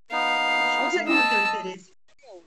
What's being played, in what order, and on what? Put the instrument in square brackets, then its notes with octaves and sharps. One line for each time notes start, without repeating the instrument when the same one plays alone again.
[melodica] B3 D#4 [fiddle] F5
[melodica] D#5 [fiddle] A5 E6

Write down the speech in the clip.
a gente consegue manter o interesse.